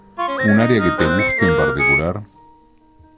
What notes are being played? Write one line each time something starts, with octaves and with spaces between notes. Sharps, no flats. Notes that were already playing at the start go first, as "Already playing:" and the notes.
F4 C#6
C#4 C6
C4 A#6
C#4 G#6
D#4
D#4 F6
D#3 G#3 C4 F#6
F#6
C#7
C7
A#3 A#6
F6
F#6
F6
G#4 C#7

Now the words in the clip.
un área que te guste en particular?